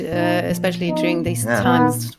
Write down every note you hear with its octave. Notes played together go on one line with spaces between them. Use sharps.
A#2 D#4
F3
B3 D#4
A#2
A#2 B3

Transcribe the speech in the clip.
uh, especially during these Yeah. times